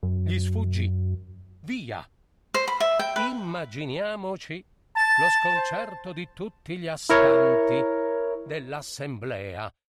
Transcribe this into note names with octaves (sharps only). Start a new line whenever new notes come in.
F#2
C5
B5
E5
G5
B4
A5 A6
C5
E4 A#4 C#5